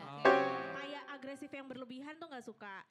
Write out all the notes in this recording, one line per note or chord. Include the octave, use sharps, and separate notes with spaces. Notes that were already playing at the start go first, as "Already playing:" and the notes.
C4 C#4 F#4 G4 C#5